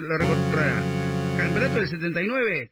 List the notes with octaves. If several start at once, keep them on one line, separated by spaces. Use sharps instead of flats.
F2 C#3 F#3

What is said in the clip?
lo Campeonato del 79,